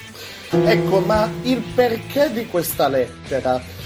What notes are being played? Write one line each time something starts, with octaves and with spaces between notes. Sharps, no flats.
E3 F3 F4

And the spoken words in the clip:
Ecco ma il perché di questa lettera